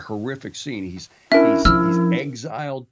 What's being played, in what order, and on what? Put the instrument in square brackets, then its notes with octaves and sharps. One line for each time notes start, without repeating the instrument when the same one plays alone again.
[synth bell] C#4 D4 A#4 [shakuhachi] E4 [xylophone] E5
[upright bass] F3 [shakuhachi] E4 [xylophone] E6 F6